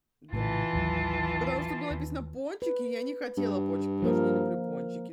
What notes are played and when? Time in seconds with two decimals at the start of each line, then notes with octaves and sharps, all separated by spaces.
0.33 A#1 A2 C#3 E3 F4 A5
0.73 A1 D#2 F#3
1.91 D#2
2.62 B4
3.37 G2
4.02 F3 A#3 A#4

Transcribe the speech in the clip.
Да. Потому что было написано пончики, я не хотела пончики, потому что не люблю пончики.